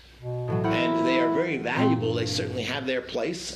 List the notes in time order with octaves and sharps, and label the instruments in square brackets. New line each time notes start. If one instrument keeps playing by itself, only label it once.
[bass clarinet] B2
[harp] A2 E3 F#3
[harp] C4 A#4 F#5 [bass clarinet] E4
[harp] A#2 [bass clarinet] C4
[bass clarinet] G2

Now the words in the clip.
And they are very valuable. They certainly have their place.